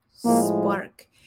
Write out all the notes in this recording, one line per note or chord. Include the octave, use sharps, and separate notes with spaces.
A2 F3 G#3 A#3